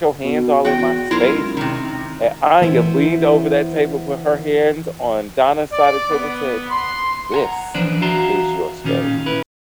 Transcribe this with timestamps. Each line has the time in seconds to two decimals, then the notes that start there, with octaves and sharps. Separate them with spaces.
0.24 B2
0.65 E2 F#4 G5
1.11 B1 E4 F4 A#4
1.30 C#2
1.57 C3 D#3
2.62 E3 B3 E4 C5
5.72 D5
6.09 B3
6.70 C6
7.32 F#5 G#5 A#5
7.74 E3 F3 D4 B4 C5 D5
8.02 F#4 E5 F5 A5 A#5 C6
8.84 A#2 D#3 C#4 F4
9.26 C#4 E4 B4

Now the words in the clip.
your hands all in my space. And Anya leaned over that table, put her hands on Donna's side of the table, said, This is your space.